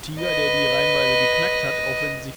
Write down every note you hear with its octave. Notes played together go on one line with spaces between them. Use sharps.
B4 D#5